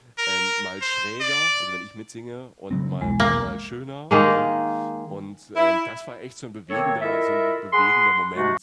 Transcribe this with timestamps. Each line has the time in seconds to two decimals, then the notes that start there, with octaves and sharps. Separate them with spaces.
0.18 A#4
0.81 C5
1.21 D5
2.71 C#3 F#3 C4
3.01 B1 E2 E3 G#3
3.20 A#3
4.11 D#3 G#3 A#3
5.56 E4
6.70 D#3 A#3 C4 A4 C#5
7.01 E4 F4 A4 A#4 D#5 E5
7.73 G#4 F#5 B5 C6
8.36 G#2 C3 G#3 A3 F#4